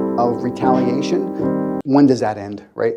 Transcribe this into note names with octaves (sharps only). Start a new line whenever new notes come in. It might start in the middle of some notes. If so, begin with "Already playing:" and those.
Already playing: G3 C4 E4 A4
D#3 G3 C4
D#3 G3 C4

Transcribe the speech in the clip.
of retaliation, when does that end, right?